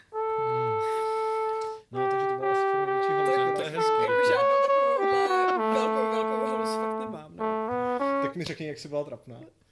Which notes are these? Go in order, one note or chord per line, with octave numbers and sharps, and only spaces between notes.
A4
G4
G4
G4
A4
B4
C#5
C#5
G4
F#4
A3
A3
B3
C#4